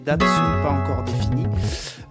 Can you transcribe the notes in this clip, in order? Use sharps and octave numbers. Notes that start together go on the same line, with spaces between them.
E3
F#3 B3 G#4 C#5 E5
E3
F#2
F#2
B2
G#2
B2
G#2
F#2
G#2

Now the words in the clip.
dates sont pas encore définies.